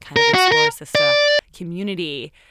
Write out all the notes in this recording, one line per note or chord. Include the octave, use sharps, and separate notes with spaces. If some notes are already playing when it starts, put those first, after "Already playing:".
A#4
F#4
A#4
D5